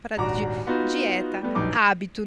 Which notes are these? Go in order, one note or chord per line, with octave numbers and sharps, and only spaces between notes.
D#1 G#1 D4 F#4 A#5 D6
B3 D#4 F4 F#4 B4
G3 A3 B3
D#1 A#1 F#2 D#4 B4 D6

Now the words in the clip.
parada de dieta, hábito,